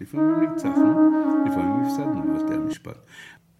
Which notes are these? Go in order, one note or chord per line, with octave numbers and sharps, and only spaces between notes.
D#4
E4
C#4
D#4
D#4
D#4
C#4
D#4
C#4
D#4